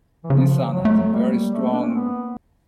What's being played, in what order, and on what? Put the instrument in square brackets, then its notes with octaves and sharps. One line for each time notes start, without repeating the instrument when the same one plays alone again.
[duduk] E3
[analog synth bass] C#3 [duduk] F3
[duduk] F3
F#3
[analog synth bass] A3
[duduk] G3 [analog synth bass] A#3
[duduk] A3
D4
C#4
C4
B3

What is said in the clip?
Nissan has a very strong,